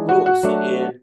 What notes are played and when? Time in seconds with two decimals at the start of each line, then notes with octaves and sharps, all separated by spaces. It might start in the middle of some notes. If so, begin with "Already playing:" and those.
Already playing: E3 G#3 D4 G#4
0.09 F#4
0.26 F#4
0.43 F#3 A3 D4